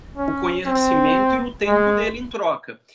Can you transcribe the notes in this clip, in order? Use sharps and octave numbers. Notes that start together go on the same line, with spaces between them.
C#4
C4
G#3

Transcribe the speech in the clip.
O conhecimento e o tempo dele em troca.